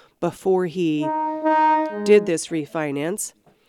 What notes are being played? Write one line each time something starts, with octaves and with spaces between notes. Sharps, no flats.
D#4
D#4
G#3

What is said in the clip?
before he did this refinance